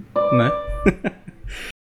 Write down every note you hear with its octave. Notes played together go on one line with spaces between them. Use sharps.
D5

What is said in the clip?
my.